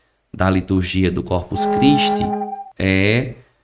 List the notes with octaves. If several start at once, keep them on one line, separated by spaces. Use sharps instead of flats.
G#3 G#4 G5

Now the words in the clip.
da liturgia do Corpus Christi é